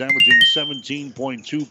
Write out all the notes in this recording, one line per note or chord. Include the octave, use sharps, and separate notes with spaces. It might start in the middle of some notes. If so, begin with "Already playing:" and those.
C7
F7
A#6
G7